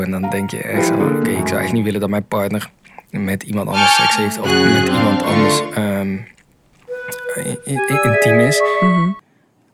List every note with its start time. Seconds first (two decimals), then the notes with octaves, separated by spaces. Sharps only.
0.23 F5 A#5
0.73 E3 F3 G3 E4 G4 B4
1.00 D3 A#3 G#4
1.23 A2
1.35 F#2 F#3 G#3
3.75 G#5 A5 C#6 D6 F6 G6
4.13 A3
4.45 F#2 C#3 F#4 G#4 F#6
4.88 C4 D4 F5
5.23 D3 A3 F4 F5 C6 C#6
6.89 B4
7.75 G4 G#5
7.91 D5 E6
8.13 G#4 E5
8.60 C#6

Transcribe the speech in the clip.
En dan denk je echt zo van... Oké, ik zou echt niet willen dat mijn partner met iemand anders seks heeft. Of met iemand anders ehm, intiem is. Eh,